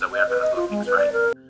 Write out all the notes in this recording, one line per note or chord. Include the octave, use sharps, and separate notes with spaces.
D#5
B4
D#5
F4
G#3
B4
D5
A#4